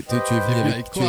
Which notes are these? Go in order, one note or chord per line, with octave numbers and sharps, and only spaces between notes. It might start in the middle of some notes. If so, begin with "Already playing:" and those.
G4 B4 C5 D#5 G5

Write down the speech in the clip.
tu es venu venu avec, avec tu quoi